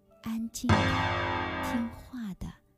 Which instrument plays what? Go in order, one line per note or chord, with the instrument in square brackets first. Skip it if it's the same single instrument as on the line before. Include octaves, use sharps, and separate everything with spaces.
[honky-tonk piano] G#1 F2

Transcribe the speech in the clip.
安静的、听话的